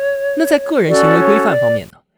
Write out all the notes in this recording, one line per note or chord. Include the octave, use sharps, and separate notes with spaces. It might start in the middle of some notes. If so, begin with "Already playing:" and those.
Already playing: C#5
C#4 F#4 A4 D5
C#5
D5